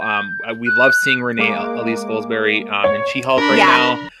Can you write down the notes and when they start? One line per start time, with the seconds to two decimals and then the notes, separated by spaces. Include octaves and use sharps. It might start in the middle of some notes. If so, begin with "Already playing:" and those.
0.01 G6
0.66 F#6
1.39 G#3 A#3 D6
2.84 C#5
3.38 D4 A#4 B5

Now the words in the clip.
Um, uh, we love seeing Renee El- Elise Goldsberry um, in She Hulk right Yeah. now.